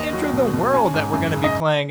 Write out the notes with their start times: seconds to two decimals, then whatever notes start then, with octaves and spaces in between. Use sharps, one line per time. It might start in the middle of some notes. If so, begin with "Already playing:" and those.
Already playing: D#2 D#5
0.13 F#3
0.33 B2
0.53 B2
0.74 C#4 G#5
0.94 G#2
1.13 F#2
1.33 C#3
1.44 D#5